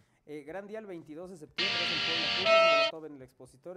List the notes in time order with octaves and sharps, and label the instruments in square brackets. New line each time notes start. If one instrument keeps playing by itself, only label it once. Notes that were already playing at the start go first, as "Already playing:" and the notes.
[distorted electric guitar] G3 A#3
[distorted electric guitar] D#4 [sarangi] E5